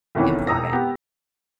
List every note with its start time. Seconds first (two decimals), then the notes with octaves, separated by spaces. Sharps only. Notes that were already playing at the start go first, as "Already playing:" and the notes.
0.15 C2 F2 D#3 E3 B3 C#4
0.47 E1 A#5 D#6 E6 A#6
0.73 B3 G4